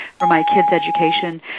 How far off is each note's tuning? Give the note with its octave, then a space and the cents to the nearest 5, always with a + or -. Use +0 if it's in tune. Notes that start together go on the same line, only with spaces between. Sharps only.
G#5 -10